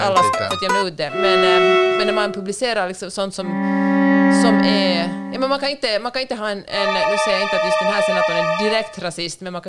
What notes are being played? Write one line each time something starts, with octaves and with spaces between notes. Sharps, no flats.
C5
E5
D#6
B4
F#4 E5
G3 C#4
D#5 A5 D6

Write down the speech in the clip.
Alla ska, för att jämna ut det. Men, eh, men när man publicerar liksom sånt som som är... Ja, men man, kan inte, man kan inte ha en, en... Nu säger jag inte att just den här senatorn är direkt rasist, men man kan